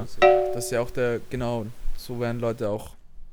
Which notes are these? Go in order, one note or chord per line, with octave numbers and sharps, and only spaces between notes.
F#4 D5 F5 F#5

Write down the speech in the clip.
Größerem. Das ist ja auch der, genau, so werden Leute auch,